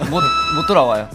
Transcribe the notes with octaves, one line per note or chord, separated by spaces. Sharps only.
E6